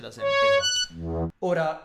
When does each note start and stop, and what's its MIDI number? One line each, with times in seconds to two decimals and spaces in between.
0.20 0.58 73
0.60 0.83 90
0.92 1.24 40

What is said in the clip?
da sempre. Esatto. Ora,